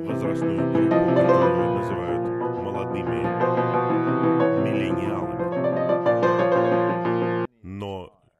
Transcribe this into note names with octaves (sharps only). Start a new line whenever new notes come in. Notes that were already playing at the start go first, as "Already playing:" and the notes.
Already playing: E3
C3
E3
E3
C3
E3
F3 D#5
C3
D5
F3 C5
F3 B4
A#2
F3
F3
A#2
F3
B2 B4
B2
B2
F3
A#2
F3
B2 C5
B2
B2
E3
C3
E3
E3 C#5
C3
E3
F3
A2
F3
F3 C5
C#5
C3
D5
F3 D#5
F3 D5
A#2 D5
F3 C5
F3 C#5
A#2 C5
C#5
F3
F3
A#2
F3